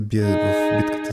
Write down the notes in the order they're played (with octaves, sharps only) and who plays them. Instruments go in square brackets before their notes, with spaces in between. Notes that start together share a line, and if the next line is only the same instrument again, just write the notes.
[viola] D#4 G#4